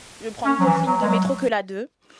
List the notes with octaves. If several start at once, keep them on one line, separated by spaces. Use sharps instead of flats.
C#4
F#3
E3
F#3
G#3
F#3